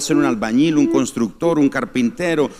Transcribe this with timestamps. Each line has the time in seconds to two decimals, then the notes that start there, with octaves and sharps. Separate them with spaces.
0.10 E4
0.68 D4
0.77 E4
1.44 F4
1.60 G#4